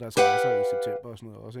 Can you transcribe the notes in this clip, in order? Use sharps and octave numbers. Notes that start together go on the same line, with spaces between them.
G4 B4 F5 F#5